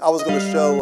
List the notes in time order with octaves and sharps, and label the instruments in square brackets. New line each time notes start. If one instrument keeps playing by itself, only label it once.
[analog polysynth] D#5
[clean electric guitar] G3 [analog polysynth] F5